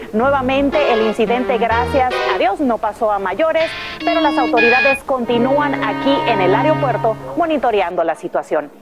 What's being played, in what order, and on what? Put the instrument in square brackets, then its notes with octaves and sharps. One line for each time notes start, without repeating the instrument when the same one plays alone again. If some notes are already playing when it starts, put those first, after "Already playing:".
[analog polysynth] G#1
F4 G#4 C#5
G3
E2 A#4
F#4 G4 B4 C5 D#5
[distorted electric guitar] A3 F4
[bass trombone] D#4 [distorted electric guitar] C#5
[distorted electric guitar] A#3 D4 [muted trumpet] G#5 [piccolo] D#7
[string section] C#3 D#4